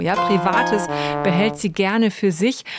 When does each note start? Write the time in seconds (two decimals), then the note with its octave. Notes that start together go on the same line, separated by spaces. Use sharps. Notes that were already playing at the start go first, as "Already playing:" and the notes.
0.14 F3 B4 C5 F5
0.53 D#4 G#5
0.88 D3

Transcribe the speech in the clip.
Ja, Privates behält sie gerne für sich.